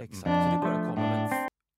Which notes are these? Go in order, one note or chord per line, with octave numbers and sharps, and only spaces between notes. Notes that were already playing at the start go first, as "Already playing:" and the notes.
F2 D4
F3 A3
A2 D4
C4